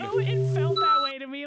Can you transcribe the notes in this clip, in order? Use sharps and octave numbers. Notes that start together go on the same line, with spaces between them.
C3
E6